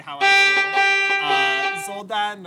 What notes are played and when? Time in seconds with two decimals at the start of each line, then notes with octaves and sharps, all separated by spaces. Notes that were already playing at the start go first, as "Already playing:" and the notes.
0.21 G4
0.74 G4
1.27 G4